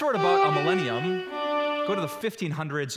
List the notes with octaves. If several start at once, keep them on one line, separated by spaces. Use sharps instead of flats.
G4
F#4
F#4
D4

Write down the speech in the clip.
forward about a millennium, go to the 1500s